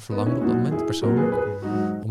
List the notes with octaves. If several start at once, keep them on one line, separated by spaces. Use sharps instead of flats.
B3 D#4
C#4 E4
A#2 F#3 D#4 F#4
E4 G#4
A#2 F#3 F#4 A#4
G#4 B4
G#4 B4
G#2 F#3 D#4 F#4